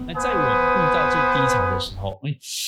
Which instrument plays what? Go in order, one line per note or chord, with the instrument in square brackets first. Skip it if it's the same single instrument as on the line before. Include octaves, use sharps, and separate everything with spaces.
[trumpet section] B3 B4 C5 G#5 D#6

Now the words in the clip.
那、哦、在我遇到最低潮的时候，哎。